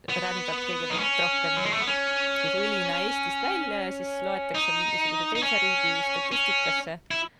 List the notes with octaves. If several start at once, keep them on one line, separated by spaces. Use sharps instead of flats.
B3
D#4
C#4
F#3
G#3
A3
B3
C#4
D#4
D#4
C#4
C#4
E4